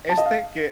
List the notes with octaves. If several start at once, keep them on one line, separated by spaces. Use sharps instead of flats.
A5
D#5
F5